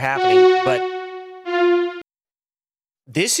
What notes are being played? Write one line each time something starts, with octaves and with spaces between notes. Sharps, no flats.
F#4
F4